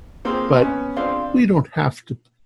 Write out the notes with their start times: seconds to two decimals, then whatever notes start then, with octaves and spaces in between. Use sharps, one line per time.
0.25 A#3 C4 F4 G#4 C5 F5
0.61 B3 C#4
0.96 C4 D4 F4 G#4 C5 F5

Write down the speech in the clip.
but we don't have to